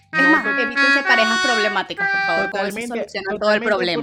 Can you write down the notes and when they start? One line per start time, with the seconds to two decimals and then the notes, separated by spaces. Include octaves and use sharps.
0.13 D#4
0.44 C#4
0.75 C#4
1.06 F#4
1.99 G4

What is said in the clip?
es más, evítense parejas problemáticas, por favor. Totalmente, con todo el problema.